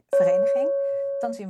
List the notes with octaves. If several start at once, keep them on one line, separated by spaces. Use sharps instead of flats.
C#5